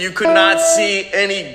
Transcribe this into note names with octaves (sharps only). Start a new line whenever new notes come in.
E4 E5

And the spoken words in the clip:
you could not see any